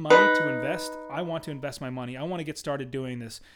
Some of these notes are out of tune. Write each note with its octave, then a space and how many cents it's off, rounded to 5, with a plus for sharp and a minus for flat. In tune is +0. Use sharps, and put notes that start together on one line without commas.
D#4 +0 B4 +0